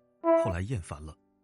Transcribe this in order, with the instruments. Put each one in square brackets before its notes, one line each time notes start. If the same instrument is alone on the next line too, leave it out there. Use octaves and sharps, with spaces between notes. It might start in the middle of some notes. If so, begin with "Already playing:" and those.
[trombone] E4